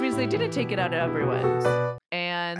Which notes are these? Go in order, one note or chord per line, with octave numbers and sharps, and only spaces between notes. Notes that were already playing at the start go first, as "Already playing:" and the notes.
Already playing: E4 G4
A2
E3
B2
B2
B2
E4
B2 F#4
G4
B2 F#4 A4
B2 B4 D5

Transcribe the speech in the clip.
means they didn't take it out of everyone's, and